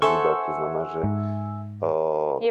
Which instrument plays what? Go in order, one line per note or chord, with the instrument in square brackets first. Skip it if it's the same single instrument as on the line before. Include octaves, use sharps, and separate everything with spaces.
[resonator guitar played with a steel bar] A4 C5 [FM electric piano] E5 G#5 E6 [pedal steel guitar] F#5 C#6
[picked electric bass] G#2